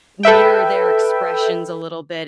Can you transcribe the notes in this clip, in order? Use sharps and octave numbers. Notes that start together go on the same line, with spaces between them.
A4 B4 E5 G5